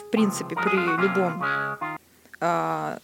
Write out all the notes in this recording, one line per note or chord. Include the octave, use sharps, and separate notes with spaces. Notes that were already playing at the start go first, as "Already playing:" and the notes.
Already playing: G#4
C#2 C3 F3
F#2 F3 G#3 A#4
G#4
F4
F#4
C3 F3 A#3 C#4 F4
C#2 C#3 G#3 C#4
D#3 F4